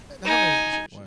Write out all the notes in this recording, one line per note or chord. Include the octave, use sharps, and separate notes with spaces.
D#4 G#5